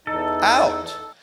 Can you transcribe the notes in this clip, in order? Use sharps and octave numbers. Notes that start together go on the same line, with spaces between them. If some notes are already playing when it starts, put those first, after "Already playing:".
E2 D#4 A4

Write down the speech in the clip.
Out.